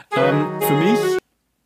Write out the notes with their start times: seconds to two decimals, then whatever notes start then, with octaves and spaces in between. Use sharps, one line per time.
0.12 G#4
0.17 D#3 F#3 D#4 B4
0.31 G#4
0.61 D#3 F#3 D#4 G#4
1.03 F#4